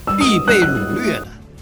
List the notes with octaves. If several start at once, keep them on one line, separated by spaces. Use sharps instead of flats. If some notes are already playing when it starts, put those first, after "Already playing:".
G3 E6
G#3 D#6
G3 F#6
F#3 F#6
G3
G3
A3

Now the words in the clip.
必被掳掠的，